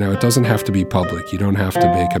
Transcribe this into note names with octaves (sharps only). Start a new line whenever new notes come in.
C4
G3
D#5
F3